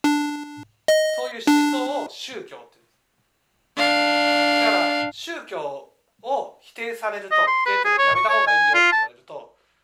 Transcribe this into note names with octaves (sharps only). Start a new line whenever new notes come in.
D4
D#5
D4
D4 F5
D#5
C6
B4
G#4
C#5
C#6
C#5
G#5
F4
A5